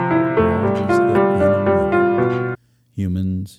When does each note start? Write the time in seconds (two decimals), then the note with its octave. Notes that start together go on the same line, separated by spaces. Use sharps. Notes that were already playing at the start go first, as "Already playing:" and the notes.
Already playing: C3 F3
0.11 E4
0.37 A3
0.63 G3
0.89 F4
1.15 G3
1.40 D4
1.66 G3
1.92 F4
2.18 B2